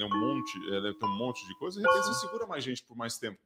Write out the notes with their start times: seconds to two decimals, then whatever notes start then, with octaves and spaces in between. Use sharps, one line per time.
0.11 D#4 C#6
1.03 B5
1.84 C5 A5 C#6